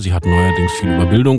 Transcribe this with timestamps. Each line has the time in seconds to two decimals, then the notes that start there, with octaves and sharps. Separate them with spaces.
0.24 A4 A#5
0.82 C4 E4